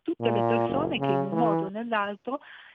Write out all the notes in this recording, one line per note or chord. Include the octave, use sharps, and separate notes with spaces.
A#2
F#1
C#3
E3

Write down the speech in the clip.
tutte le persone che in un modo o nell'altro